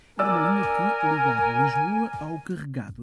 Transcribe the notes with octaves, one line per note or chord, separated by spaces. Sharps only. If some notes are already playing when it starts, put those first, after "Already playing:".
A#4 D5 G#5 D6 E6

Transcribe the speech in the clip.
Era uma linha que ligava Lisboa ao carregado.